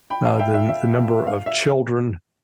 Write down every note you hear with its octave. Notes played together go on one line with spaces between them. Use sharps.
G5 B5
F5 A5
E5 G5
E5
E5
F5
E5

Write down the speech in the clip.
uh, the, the number of children